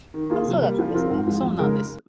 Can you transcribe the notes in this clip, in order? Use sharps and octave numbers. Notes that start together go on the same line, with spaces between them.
D#3
A#3 F4 G#4
C3
G3 A#3
F3
C4 F4 A#4
G#2
F3 G#3
F2
C#3 G#3 D#4 A#4